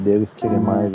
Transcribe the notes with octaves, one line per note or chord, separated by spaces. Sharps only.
F4
A2 E3 A3 E4
E4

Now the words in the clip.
deles que ele é mais